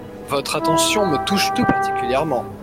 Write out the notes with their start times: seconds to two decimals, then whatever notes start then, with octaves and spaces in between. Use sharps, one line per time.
0.60 E4
0.95 G4
1.30 G4